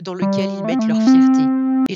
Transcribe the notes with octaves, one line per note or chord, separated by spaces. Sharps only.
G3
A3
C4
A3
C4